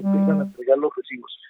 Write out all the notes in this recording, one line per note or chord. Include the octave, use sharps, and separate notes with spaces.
G3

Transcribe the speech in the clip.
empiezan a entregar los recibos.